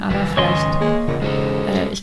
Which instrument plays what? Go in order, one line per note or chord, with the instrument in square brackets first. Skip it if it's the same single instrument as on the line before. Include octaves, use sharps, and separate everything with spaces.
[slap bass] F1 F#2 [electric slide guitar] D#3 B4
[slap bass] G#1 C#2 B2 [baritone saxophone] C#4 [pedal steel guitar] C#5 D#5 C6
[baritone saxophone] G#3 [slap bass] A#3
[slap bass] E1 C#3 [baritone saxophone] A#2
[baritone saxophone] G#2 [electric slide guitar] G#3 F#4 A4